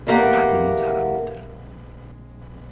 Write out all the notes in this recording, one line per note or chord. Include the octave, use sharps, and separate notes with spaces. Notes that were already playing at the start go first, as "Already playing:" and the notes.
E2 A3 A#3 E4 G4 F#5